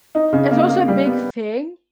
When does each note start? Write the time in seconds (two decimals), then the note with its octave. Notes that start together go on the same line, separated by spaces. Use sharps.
0.15 D#4
0.33 C#3
0.51 A#3
0.69 A#3
0.88 G3
1.05 B3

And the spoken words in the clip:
it's also a big thing.